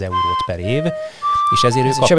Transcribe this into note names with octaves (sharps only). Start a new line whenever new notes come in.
C6
D#5
D6
A5